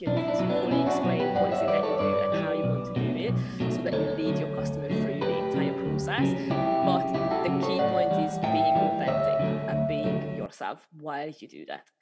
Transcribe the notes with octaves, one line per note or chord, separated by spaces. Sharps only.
B1 D4
E4
D4
B2 F#3 E4
B3 D4
B1 C#4 E4
D4 F#4
B2 F#3
G4 B4
G2 D5 F#5
C#5 E5
E3 G3 B4 D5
A4 C#5
G2 B4 D5
E3 G3
B1
B2 F#3 A3
B1
B2 F#3 A3
D2 A4 C#5
D3 F#3 A3
D2
D3 F#3 A3
D2 G4 B4
C#3 F#3
D2
C#3 F#3
C#2 E4 G4
C#3 F#3
C#2 E4 G4
F#4 A4
C#3 F#3
A4 C#5
A2 D5 F#5
E3 G3
A2 E5 G5
E3 G3
D2 C#5 E5
D3 F#3 A3
D2
D3 F#3 A3